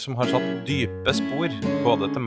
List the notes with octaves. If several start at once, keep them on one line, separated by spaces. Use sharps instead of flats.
C#3 F#3 C#4 E4 G4 A#4
F#2
A3 C#4 E4
D3 G#3 C#4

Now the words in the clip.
som har satt dype spor både til